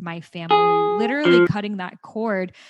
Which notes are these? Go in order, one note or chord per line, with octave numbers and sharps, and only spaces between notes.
G#4
F3